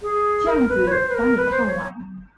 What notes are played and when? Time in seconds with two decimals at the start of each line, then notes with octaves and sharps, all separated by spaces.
0.02 G#4
0.47 A#4
0.69 B4
0.87 C#5
0.92 C5
1.09 B4
1.15 A#4
1.37 B4
1.51 C5
1.67 C#5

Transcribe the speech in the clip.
这样子，当你看完